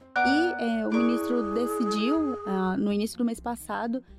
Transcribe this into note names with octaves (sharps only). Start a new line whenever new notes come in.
B3 A#4 D5 D6 F#6
E4 G#4 D5 C#6 D6